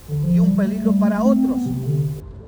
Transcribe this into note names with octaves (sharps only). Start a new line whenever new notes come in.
D3
F3
G3
A3
G3
A3
C4
C4
B3
C3
D3